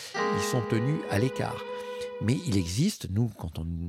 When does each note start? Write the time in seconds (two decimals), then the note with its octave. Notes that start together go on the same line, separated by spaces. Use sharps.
0.14 G#3 A#3 G4
0.67 B4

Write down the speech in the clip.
ils sont tenus à l'écart. Mais il existe, nous, quand on,